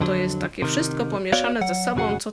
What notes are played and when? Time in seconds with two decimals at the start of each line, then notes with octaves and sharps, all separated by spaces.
0.01 F2 D3 F#3
0.62 C3 D#3
1.32 B3 F#4 C#5 D5 F5
1.61 F#3 F#5
1.95 B1 F2 C#3 F#4 G#4 F#5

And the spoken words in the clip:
to jest takie wszystko pomieszane ze sobą, co